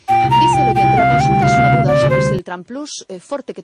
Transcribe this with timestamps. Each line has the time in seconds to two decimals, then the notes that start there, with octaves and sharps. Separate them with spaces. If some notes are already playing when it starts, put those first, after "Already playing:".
0.08 A#2 G5
0.23 C2
0.30 A#5
0.38 F3
0.53 C2 G5
0.68 A#2
0.75 G5
0.83 C2
0.97 C3 F5
1.13 D2
1.20 G5
1.28 G3
1.43 D2 F5
1.57 C3
1.73 D2
1.87 C3 D5
2.02 D2
2.10 C5
2.18 G3